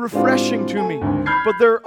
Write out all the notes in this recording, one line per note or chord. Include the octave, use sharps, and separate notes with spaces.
A2 G#3 C4 D4 F4 F#4
A3 G#5
G#1 D2 G2
B5 F6 G6 G#6 C7